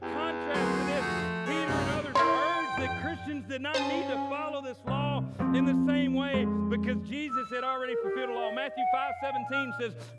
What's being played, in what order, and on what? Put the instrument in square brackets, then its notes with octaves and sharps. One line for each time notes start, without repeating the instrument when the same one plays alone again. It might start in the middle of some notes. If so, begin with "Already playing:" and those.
[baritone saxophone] E2 [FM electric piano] G4
[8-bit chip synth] D2 F#4 G#4 [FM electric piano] F#3 C4 A#4 [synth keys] C6
[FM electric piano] F3 [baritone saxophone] A3
[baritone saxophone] C#3 [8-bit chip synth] C#5 D#5
[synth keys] A#1 F#2 C3 [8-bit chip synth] G#3 A#3 D#4
[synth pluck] E4 A#4 C#5 [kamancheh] G5 [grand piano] C6
[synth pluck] F2 [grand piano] D7
[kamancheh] C#4 [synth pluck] C5 A5 D#6
[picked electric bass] C2
E2 F3 G3 C4
F2 G#3
[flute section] E6
A#4
G4
D#5
F#5
F5
G#5
F6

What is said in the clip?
contrast to this, Peter and others urged that Christians did not need to follow this law in the same way because Jesus had already fulfilled the law. Matthew 5 17 says,